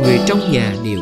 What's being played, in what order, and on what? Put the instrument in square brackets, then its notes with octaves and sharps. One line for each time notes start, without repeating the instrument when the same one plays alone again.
[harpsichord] E3 G3 A3 E4 F#4